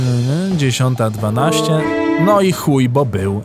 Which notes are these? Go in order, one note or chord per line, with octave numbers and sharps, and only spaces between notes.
D#3 A3
D4 E4 A4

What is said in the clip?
Yy, 10.12. No i chuj, bo był.